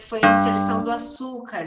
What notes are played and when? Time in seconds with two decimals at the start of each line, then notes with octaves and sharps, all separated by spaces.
0.23 G2